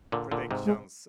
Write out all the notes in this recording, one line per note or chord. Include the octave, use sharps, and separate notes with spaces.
A#2 D3
A#2 D3
G#2 C3
G#3